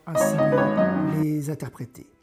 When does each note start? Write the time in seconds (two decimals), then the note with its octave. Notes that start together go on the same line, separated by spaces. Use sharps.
0.15 D#5
0.20 G#1 C#5
0.38 G#1 D#5
0.52 B4
0.58 G#1 C#5
0.77 F#2 D#5
0.96 D#3